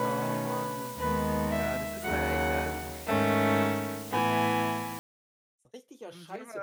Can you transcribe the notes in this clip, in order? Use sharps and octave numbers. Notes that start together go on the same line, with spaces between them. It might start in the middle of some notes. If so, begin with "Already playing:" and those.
Already playing: B2 A3 C#4 B4
B4
D#2 D#3 G#3 B3 B4
E5
D#2 C#3 F#3 F#5
G#2 D#3 A3 C#4
A2 E3 B3 G#5